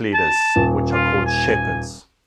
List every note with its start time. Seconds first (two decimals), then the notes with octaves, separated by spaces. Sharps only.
0.14 A5
0.56 D#1
0.93 F4
1.26 G#5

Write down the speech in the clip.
leaders, which are called shepherds